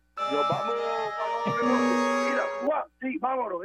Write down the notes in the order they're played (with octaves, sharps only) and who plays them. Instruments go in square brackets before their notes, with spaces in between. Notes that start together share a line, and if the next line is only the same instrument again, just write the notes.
[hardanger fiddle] G#3 D5 [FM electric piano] E6
[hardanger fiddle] G#4 D#5
[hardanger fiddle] A#4 [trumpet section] D5
[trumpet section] G3 G#4 C#5 [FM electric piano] B3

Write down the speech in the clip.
Nos vamos para el otro negocio. Mira, tú vas, sí, vámonos.